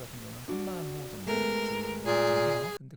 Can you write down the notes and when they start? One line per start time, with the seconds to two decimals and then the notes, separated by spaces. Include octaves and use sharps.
0.48 D4 F#4
1.27 G#3 A3 B3 A#4
2.05 A#2 G#4